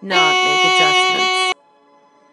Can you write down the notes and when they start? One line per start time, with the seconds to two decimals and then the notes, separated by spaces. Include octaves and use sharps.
0.12 F#4
1.17 F#4